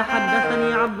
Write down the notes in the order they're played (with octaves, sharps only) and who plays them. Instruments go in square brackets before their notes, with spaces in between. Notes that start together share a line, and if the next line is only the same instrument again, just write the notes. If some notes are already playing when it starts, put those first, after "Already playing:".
[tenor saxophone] C4
C4
D#3
D#3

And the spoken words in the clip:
حدثني عبد